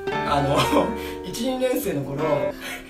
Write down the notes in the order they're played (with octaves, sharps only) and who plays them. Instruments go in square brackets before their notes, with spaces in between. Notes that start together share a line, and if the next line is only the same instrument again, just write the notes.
[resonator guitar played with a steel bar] G4
D3 A3 A4
F#5
C5
A#4
D3 G3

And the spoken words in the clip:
あの12年生の頃